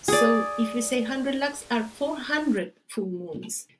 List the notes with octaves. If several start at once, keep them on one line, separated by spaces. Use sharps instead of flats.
G#4 D5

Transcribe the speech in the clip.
So if we say 100 lux are 400 full moons.